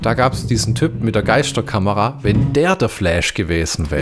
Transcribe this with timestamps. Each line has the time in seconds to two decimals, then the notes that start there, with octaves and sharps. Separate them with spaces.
0.01 E3
0.10 D#3
0.22 C#3
0.33 A#2
0.44 A#2
0.55 B2
0.71 A#2
0.94 C#3
1.00 D#3
1.15 D#3
1.23 C#3
2.25 B2
2.35 C#3